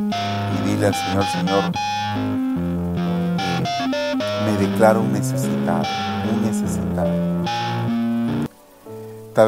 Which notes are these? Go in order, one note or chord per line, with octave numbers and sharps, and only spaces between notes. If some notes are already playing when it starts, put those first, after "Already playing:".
Already playing: G#3
G#2 F5
C4
G2 G5
G#5
F3
G5
G#2 G#5
C4
F2
F3
C3 G5
F5
C4
D5
G#2 D#5
G3
C3
G#3
G2 G5
G#3
F2
F3
A#2 G#5
A#3
D3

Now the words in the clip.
y dile al Señor, Señor, eh, me declaro un necesitado, un necesitado. Tal